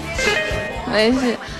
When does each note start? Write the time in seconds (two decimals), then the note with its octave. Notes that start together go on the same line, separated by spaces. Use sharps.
0.18 C5
0.27 G#4
0.36 D#5